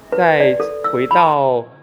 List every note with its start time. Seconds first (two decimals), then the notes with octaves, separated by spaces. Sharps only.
0.12 B4
0.40 D5
0.60 A4
0.84 E6
1.11 B5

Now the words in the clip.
在回到